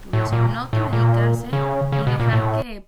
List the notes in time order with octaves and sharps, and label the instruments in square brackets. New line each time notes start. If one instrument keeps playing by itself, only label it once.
[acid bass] A2
A#2
A2
A#2
C#3
C#3
B2
A#2
A2